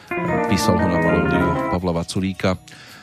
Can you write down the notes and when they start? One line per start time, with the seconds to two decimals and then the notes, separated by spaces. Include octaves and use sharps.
0.11 F4
0.17 F3 E4
0.28 D#4
0.32 A#3 D4
0.48 A2 D4
0.63 A2
0.79 E3 D#4
0.94 G#3 D#4
1.09 D#2 F4
1.25 C#3 F4
1.34 D#4
1.40 C4 E4
1.55 C4 E4